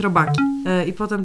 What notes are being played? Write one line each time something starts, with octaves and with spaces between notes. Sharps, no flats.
D#3
D3
C#4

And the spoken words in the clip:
robaki. E, I potem